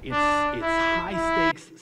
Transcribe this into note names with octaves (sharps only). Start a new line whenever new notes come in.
D4
E4
E4